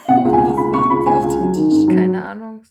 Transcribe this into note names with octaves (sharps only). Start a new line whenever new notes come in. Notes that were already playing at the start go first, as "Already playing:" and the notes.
B2 F#5
C#2
G#5
C#2
C#2 B5
B2 C#6
C#2 B5
C#2 G#5
C#2
F#3
D#3
G#2
F#3